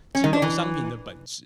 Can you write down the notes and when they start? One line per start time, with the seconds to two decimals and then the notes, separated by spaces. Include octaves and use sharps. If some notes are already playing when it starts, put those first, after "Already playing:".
0.15 C#4
0.24 D#3
0.33 D4
0.42 E3